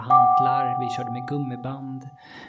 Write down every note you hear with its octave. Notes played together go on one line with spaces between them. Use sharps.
F#5 G5 D6